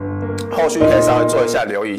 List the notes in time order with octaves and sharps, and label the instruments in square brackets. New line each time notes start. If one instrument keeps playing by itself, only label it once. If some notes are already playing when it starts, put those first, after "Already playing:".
Already playing: [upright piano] G1
A#3
A#3
[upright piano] A#2 [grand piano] D#4
[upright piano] A#2
A#3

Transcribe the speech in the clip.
后续可以稍微做一下留意。